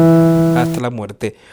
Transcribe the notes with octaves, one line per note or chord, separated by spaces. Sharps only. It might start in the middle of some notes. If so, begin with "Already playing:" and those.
Already playing: E3